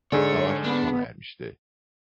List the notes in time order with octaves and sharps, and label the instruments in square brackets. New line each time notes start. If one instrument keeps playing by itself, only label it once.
[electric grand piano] G#2 A4 D5 [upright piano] D3 G#4 [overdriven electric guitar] C#5
[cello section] B3 [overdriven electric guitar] D4